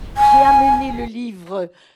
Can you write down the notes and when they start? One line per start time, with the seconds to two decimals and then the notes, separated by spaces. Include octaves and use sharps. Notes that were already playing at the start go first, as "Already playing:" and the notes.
0.17 G#5